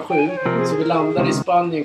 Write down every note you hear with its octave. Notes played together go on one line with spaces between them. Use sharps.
G5
G#5
C#5
C5
C3 F3 C4 A#4
G#4
G#4
A#4
G#4
C#2 C3 D#3 G4